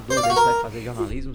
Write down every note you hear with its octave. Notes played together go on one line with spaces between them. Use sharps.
C5
D5
F5
F#4
A#4